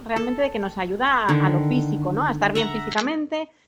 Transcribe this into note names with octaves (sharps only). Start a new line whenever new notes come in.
A4
D3 D#3
E5 F#5 A#5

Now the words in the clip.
Realmente de que nos ayuda a, lo físico, ¿no? A estar bien físicamente,